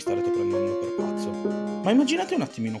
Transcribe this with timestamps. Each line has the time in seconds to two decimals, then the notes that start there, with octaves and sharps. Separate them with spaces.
0.06 F4
0.53 C#5
0.98 G#3
1.45 G#3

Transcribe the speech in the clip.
starete prendendo per pazzo, ma immaginate un attimino